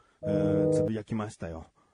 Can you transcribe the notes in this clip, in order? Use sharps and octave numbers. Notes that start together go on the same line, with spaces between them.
E2 G#2 D#3 B4 D#5